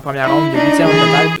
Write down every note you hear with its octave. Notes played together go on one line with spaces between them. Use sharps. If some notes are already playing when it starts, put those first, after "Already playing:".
E4
D4 D#4
E3 G#4